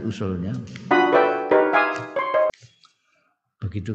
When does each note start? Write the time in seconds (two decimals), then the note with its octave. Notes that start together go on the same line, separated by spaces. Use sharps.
0.91 D4 F4 F#4 F#5 B5 D#6
1.12 A4 B4 C#5 D5 E5 G5
1.51 D#4 G4 A#4 B4 C#5
1.73 E5 F5 G#5 C6 D6 D#6
2.16 C#5 C6
2.34 C5 C#5 D#5